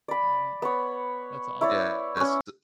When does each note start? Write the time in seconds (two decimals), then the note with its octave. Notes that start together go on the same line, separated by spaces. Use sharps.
0.08 D5 B5
0.62 B3 C#5
1.61 E4 C#5 D5
2.17 C#4 C#5